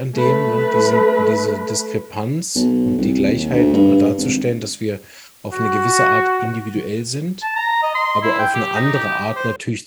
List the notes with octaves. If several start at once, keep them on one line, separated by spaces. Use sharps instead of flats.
A3 B4
B1
C2
D#2
D2
G2
G#1
F#4
A5
A#5
D#5
C6
E4
G5
G4
D#4
G4
C5